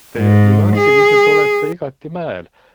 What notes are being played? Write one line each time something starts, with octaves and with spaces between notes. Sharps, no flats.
G#2
G#4